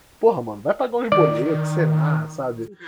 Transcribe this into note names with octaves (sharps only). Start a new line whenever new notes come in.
D#3 D5